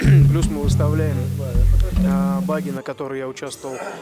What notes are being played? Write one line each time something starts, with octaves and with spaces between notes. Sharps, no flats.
C#3
A#3 C#4
G#3
F#2 C3
F1
E3 F#3